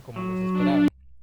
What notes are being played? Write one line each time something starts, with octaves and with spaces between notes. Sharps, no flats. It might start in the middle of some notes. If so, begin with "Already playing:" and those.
F#3
D4